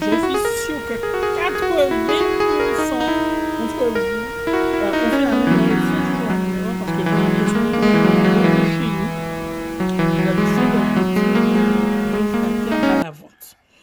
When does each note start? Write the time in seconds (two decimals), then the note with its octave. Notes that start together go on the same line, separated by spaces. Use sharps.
0.02 D#4
0.12 E4
0.23 F#4
0.34 G#4
0.45 A#4
1.03 G#4
1.14 F#4
1.23 G#4
1.55 G#4
1.62 F#4
1.91 E4
2.09 G#4
2.21 F#4
2.40 G#4
2.60 A#4
2.78 D#4
3.00 D#4
3.08 E4
3.95 A#4
4.47 E4
4.53 F#4
4.73 E4
4.93 D#4
5.13 C#4
5.32 B3
5.47 E3
5.51 F#3
5.70 F#3
6.30 F#3
6.88 E3
7.06 E3
7.12 G#3
7.17 F#3
7.46 G#3
7.55 A#3
7.64 G#3
7.73 A#3
7.82 G#3
7.94 E3
8.04 F#3
8.25 F#3
8.44 E3
9.80 F#3
9.99 E3
10.19 F#3
10.38 G#3
10.58 B3
10.77 G#3
10.96 F#3
11.16 G#3
11.35 A#3
11.55 G#3
12.13 G#3
12.34 A#3
12.71 D#4
12.83 C#4